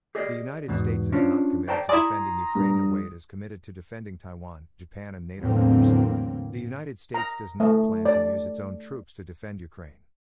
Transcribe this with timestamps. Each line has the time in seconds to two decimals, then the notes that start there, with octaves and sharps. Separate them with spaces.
0.15 G4 G#4 D5 D#5
0.68 E2 G#2 B2
1.12 F3 C#4 D4
1.68 C5 D5 G5 A5 A#5
1.89 E4 D5 G#5 A#5 C6 D#6
2.55 G2
5.40 E2 A2 D3 F#3 A#3 C4
7.14 A#5
7.60 A3
8.05 D5